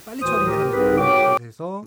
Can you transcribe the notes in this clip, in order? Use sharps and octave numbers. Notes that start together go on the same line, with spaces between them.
D2 A2 E3 C5 D#6
G4 A#4
C2 G#2 C4 G#4 A#4 B4
F#4 C#5 G5 D6